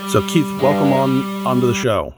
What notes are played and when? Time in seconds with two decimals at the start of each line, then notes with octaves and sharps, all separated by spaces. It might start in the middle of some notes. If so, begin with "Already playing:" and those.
Already playing: G3
0.59 G2 G#3
0.71 G3
0.84 G#3
0.96 G3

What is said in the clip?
So Keith, welcome on onto the show.